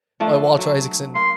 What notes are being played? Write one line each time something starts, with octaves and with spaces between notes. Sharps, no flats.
F3 A3 D4
F#3
A#3 C6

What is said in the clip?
by Walter Isaacson.